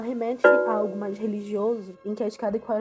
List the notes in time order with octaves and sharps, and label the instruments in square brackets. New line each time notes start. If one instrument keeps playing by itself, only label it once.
[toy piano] D#4 E4 F#4 B4 D5